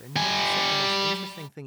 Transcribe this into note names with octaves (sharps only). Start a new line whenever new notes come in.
G3 G#5